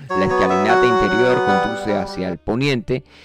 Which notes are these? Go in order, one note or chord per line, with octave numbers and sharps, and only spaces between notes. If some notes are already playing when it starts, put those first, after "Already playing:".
F#3 C#5
B3 C#5
F#3 E5
F#4 F#5
F#3
F#3
B3
G3
G3
G3
G3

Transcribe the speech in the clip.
La escalinata interior conduce hacia el poniente,